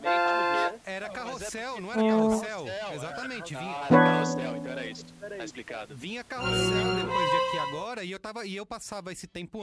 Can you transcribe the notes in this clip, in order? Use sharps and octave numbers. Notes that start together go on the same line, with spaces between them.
F4 C5 F5 A5
A3
E3 B3 D4 B4 C#5
A#1 F#3 F6
C5 B5